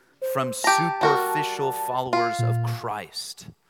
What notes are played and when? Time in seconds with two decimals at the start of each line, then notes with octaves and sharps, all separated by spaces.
0.22 C5
0.64 G4 A5 A#5
1.01 G3 F#4 A#4
2.13 F4
2.39 A#2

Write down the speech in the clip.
from superficial followers of Christ?